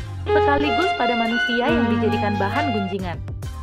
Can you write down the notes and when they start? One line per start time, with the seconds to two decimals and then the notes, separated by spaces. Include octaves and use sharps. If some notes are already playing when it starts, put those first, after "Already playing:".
0.27 G#4
0.67 F5
1.00 F5
1.33 F#6
1.65 A#3
2.08 G#5
2.52 F5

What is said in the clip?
sekaligus pada manusia yang dijadikan bahan gunjingan.